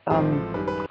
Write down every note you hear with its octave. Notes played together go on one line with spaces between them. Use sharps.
A1 A2 F3 G#3 C4 G#4
A4
F#2 D#3 G3 B4
B4